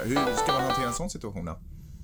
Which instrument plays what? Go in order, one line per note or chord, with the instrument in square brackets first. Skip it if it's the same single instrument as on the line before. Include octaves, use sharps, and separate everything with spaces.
[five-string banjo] E3 G3 B3 E4 G4
B4
A4
G4
F#4
G4